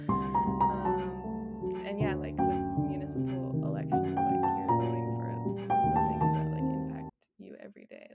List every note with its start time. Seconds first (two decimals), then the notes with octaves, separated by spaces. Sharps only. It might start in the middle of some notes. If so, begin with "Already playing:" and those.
Already playing: D3
0.08 C2 C6
0.35 A#5
0.47 C2
0.61 A#5
0.85 F#3 A5
1.24 A3
1.61 F#3
2.00 D2
2.38 F#2 G5
2.77 D3
3.15 C3
3.53 D#3
3.92 F#2 F#5
4.17 G5
4.30 F#2
4.43 A5
4.68 A#2 A#5
5.07 A#2
5.45 G3
5.70 G5
5.83 D#2
5.96 A5
6.21 D#3 A5
6.60 C4